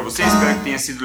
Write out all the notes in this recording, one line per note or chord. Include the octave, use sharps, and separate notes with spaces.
F#3 G#3 A3 D#4